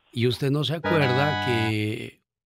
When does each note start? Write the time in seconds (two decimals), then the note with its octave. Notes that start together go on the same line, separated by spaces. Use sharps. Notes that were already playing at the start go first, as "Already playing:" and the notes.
0.84 G2 A#4 B4 D#5 G#5
1.00 F#5 G#5 B5